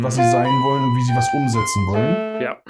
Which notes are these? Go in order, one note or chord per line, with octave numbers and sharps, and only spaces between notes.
F4
B5
G5
C6
A3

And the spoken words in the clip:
Mhm. was sie sein wollen und wie sie was umsetzen wollen. Ja.